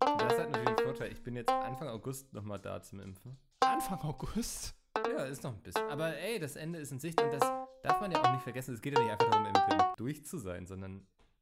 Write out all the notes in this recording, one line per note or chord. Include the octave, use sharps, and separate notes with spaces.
C4
D4
A3
A#3
A3
A3
A#3
C4
C4
A3
A#3
A3
A#3
C4
F#4
D#4
F#4
A#4
A#4
A4
G4
D#4
F#4